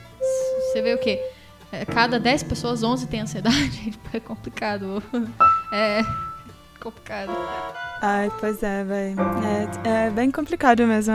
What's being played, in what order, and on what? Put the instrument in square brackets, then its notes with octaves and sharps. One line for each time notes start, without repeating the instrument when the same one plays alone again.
[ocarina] C5
[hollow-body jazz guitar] D3 E3 F3 A#3 B3 E4
[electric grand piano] E6
[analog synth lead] F3 [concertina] E4 A#4 C#5
[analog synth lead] F#5
[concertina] B4 F5 [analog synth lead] F#6
[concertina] B3 D5
[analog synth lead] A4 [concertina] E6
[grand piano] G2 E3 F3 C5 D6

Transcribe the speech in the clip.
você vê o quê? É, cada 10 pessoas, 11 tem ansiedade. é complicado. É complicado. Ai, pois é, velho. É, é bem complicado mesmo.